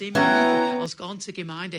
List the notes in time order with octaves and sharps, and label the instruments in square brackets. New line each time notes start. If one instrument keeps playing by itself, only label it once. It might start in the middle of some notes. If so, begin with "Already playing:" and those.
[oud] E3 F#4 [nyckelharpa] B3 [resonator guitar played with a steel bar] C#4 [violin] G5 A#5